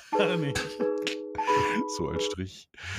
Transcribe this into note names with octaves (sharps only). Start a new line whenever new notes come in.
D#4 G#4 B4 A5
D#4 G#4 B4
A5
D#4 G#4 B4 B5
D#4 G#4 B4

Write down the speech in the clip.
gar nicht. so als Strich,